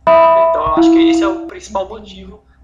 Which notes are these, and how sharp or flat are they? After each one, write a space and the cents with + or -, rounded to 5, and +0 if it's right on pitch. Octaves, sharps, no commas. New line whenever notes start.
E5 +0 B5 +5 D#6 +0
E4 +0 F5 +0